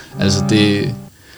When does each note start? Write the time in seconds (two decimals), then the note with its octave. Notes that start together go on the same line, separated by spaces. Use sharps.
0.14 C#3 G3